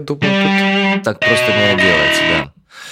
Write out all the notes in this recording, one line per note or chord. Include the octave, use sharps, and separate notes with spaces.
G3
F#4 D#5
E4 D#5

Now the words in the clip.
думаю, тут так просто не отделается, да.